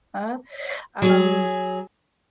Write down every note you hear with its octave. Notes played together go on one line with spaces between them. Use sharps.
F#3 G#4